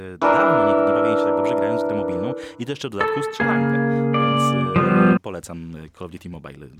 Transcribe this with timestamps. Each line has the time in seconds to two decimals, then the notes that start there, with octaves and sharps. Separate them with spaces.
0.21 E3 D4 A#4 E5
3.01 A4
3.40 C#3 A#3 G#4
4.14 D5
4.76 F3 G3 B3